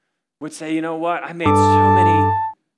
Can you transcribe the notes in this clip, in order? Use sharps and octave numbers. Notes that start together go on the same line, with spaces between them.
G2 A4 A5 D6